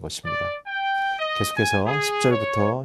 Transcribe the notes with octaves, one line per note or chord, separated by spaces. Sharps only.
D5
G5
D#5
G#5
G#4
C#5